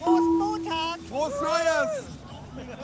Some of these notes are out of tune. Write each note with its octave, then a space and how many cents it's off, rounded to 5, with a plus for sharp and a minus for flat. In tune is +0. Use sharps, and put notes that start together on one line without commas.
E4 +0 B5 -40